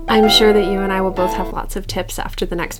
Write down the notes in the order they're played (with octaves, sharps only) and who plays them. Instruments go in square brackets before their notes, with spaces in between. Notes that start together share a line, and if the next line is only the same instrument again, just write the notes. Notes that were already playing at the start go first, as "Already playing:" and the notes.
Already playing: [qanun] E4
[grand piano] G5
[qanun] G3 B3 E4 B4 [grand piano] F5
[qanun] A3 E4 B4 F5 [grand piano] A5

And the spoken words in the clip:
I'm sure that you and I will both have lots of tips after the next